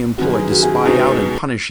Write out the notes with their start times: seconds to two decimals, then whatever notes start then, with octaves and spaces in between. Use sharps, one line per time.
0.18 F#2 D#3 B3 F#4
0.34 G#4
0.51 F#4
0.62 G#4
0.74 G#4
0.85 C#2 B2 G#3 B3 D#4 F#4